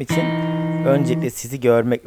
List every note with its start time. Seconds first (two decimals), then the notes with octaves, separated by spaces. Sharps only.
0.10 E3 D#4